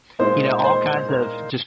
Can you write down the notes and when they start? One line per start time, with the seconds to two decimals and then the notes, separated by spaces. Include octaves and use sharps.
0.19 A#2 G#3 D#4 C5
0.64 C5
1.09 A#4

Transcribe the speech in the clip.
you know all kinds of just